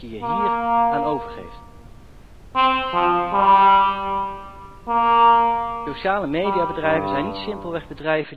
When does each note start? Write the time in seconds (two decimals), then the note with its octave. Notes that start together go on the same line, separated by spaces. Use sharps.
0.22 A#3
2.56 C4
2.94 F3
3.33 G3
4.88 A#3
6.43 G3
6.82 G2